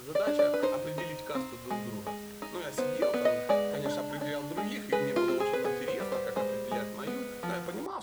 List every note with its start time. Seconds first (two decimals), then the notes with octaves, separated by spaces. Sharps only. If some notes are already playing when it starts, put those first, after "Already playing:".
0.15 D5
0.27 D4
0.39 D5
0.54 B4
0.63 D#4 C5
0.98 D#4
1.35 C4
1.70 G#3
2.07 G#3
2.42 D#4
2.78 B3 C5
3.02 D5
3.14 B3
3.25 D#5
3.49 G#3 D5
3.86 D4
4.21 D4
4.57 G#3
4.92 G#3 B4
5.16 F4
5.28 C4
5.40 G#4
5.53 B4
5.64 B3 G#4
5.88 C5
6.00 G3
6.12 C5
6.36 G#3 C5
6.71 G#3
7.07 B3
7.43 F3